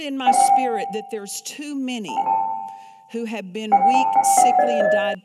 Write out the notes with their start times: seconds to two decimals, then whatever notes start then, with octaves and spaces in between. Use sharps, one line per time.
0.26 G5
0.33 F#5
0.40 G5
2.08 A5
2.17 G5
2.26 A5
3.72 G5
3.94 A5
4.15 G5
4.37 F#5
4.59 D5
4.80 D#5